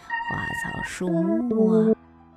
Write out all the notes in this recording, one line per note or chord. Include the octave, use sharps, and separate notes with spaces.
A#5
E4
A3